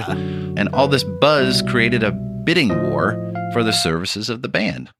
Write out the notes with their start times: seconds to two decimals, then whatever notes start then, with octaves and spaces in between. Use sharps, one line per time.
0.07 F#2 D3 F#3 F#4
0.73 B4
1.38 C2 B2 G3 E5
2.70 A2 F3 D#5
3.35 F5
3.68 F5